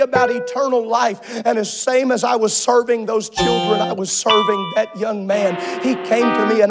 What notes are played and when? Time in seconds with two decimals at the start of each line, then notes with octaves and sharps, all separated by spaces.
0.15 B4
3.37 F3 G5 A5
4.30 B5 D6
5.34 F#3 F4
6.21 B3 D#4 G4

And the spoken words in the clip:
about eternal life. And as same as I was serving those children, I was serving that young man. He came to me and